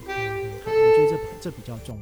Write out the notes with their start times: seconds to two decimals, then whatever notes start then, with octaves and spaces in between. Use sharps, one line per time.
0.08 G4
0.66 A4